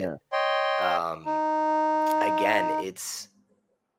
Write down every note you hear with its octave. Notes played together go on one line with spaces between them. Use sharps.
C#5 D#5 G5 C6
D#4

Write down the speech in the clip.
Yeah. Um, again, it's